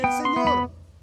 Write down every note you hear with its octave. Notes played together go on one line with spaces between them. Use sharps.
B3 G5
C6
B3
B5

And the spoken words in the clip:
el Señor.